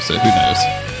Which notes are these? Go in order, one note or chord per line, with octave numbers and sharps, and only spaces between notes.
F#5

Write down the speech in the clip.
So who knows?